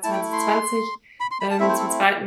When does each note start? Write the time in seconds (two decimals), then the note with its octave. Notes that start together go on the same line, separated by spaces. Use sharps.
0.03 A3 E4 A5
0.14 G5
0.33 C6
1.20 B5
1.31 C6
1.41 B5
1.51 A5
1.60 A3 C4 E4 E5
1.69 C5
1.79 A4